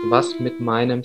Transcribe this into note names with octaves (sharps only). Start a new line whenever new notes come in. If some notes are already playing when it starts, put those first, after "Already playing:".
Already playing: F4
E4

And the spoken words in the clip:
was mit meinem